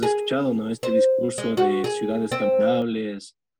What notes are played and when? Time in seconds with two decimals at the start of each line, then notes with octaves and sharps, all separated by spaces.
0.03 G#4
0.83 C5
1.38 G#3
1.57 F#4
1.84 G#4
2.32 C4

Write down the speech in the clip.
escuchado ¿no? este discurso de ciudades caminables